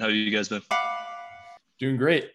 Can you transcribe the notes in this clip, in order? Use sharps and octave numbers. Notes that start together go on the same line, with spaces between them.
F5 F#5 B5 D6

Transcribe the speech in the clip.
How you guys been? Doing great.